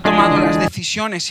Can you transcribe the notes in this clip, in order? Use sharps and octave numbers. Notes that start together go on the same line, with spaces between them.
F3 G#3 D4 G#4
E3
D3
E3